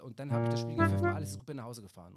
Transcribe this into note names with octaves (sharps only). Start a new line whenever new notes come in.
A#2
G2 E4
F4